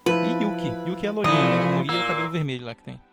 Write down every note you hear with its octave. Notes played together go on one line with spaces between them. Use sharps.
F3 E4 B4
A#2 E3 F3 A3 E4 D#5 D#6
A#2 A#3 E6